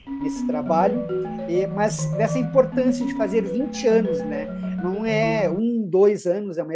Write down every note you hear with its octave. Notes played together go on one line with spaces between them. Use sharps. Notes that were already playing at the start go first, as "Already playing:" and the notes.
C#4
C#4
B3
C#5
F#3
B4
E3
F#4
A3
C#5
E3
E3
D#3
D#3
E3
E3
G#3
G#3
B3
C#5
C#4
C#4
F#3
B4
A3
A3
F#3
B4
A3
C#5
F#3
F#3
G#3
A4
D#3
E4
F#3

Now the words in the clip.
nesse trabalho, mas dessa importância de fazer 20 anos, né, não é um, dois anos, é uma